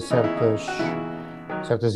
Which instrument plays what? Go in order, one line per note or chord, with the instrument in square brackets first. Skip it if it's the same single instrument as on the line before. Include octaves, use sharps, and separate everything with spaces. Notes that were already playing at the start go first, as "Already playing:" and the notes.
Already playing: [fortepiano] C#4
E2 C#3 E3 D#4
E4
D#4
F#4
E2 C#3 E3 E4
D#3 F#3